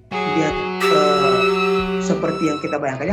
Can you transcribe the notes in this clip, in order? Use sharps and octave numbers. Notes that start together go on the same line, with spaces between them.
F#3 F#4 G#4
G4 E6
E6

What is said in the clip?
dia uh, seperti yang kita bayangkan.